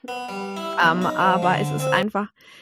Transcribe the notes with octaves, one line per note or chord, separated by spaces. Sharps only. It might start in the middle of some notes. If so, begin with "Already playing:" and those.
B3
G3
E4
B1
D#4
F3
D3
C4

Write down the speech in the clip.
ähm, aber es ist einfach